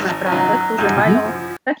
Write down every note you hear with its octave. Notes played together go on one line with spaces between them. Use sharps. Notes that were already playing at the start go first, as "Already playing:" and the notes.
Already playing: G#1 D#4
C#4
F#3 D#4
F#2 D#4
F3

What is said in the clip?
naprawdę, którzy mhm. mają, tak